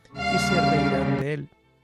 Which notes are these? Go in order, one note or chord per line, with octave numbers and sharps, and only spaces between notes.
D#2 C#3 G3 F5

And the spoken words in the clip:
y se reirán de él.